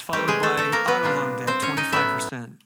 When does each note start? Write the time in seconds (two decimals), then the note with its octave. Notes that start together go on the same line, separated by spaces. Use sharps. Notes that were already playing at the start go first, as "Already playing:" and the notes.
0.13 E3 G3 A3 C4 G4
0.28 G#3 G#4
0.43 A3 A4
0.57 A3 A4
0.72 A#3 A#4
0.88 B3 B4
1.03 A#2 G3 A#3 D4 F4
1.47 C4 C5
1.62 C#4 C#5
1.77 D#4 D#5
1.92 A2 F#3 B3 E4 E5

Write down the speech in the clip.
followed by auto loan debt, 25%,